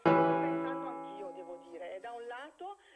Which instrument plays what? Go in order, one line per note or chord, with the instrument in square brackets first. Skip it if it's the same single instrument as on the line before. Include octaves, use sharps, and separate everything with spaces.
[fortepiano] E3 [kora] C#4 G4 B4